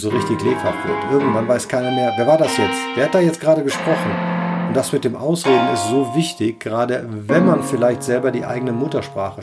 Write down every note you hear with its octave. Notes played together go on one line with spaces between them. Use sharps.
D#3 G3 C4 F4
C#4 D#4 E4 C#5
B3 C#4 E4 F5
G#3 B3
C#3 F3 G3 A3
G5
C4 A#4
F3 A3 B3 C5 C#5
C4 C#4 D#4 F4
C#3 A#3 C4 C#4